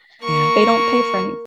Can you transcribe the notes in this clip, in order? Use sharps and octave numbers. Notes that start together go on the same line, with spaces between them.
A#3 C#6